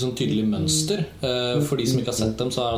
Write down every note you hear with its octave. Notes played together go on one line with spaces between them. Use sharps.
D3
D#3
D3
C3
A2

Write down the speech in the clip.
sånn tydelig mønster. Eh, For de som ikke har sett dem, så er